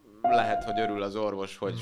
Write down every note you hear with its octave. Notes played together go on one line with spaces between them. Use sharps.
F5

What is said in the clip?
lehet, hogy örül az orvos, hogy hmm.